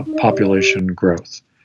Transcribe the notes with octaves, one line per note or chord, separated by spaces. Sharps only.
D#4
D#5
D5
G4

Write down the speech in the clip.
population growth